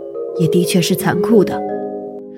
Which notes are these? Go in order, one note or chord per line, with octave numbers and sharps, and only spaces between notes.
C#5
A#4
F#4
A#4
G#4
A#4
G#4
F#4
F#4
G#4
C#5
F#5
D#5